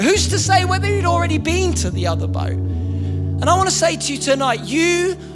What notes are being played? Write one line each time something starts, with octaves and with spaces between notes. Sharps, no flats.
E2
G#2
G#2
F#2
E2
F#2
E2
F#2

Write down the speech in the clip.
Who's to say whether he'd already been to the other boat? And I want to say to you tonight, you